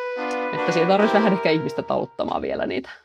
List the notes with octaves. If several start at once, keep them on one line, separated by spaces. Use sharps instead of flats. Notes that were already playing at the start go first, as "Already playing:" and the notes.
Already playing: B4
B3 D4 F4
A#3 D4 F#4
C4 E4 G4 A#4